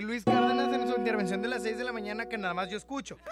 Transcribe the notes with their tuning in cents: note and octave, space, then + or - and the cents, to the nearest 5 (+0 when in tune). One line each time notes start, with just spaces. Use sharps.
B3 -35 F#4 +0